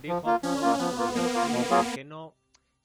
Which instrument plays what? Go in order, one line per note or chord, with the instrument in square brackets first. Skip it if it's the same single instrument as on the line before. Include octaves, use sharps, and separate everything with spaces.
[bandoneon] F3
A#3 F4
[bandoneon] F3 [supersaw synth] C#4
[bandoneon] A#3 F4
[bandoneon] F3 [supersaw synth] B3
[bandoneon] A#3 F4
[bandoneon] F3 [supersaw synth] A#3
[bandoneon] A#3 F4
B2
F#3 A#3 F4 G#4